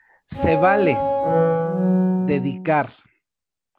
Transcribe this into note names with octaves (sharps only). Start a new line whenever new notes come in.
C#4
C#4
E3
F#3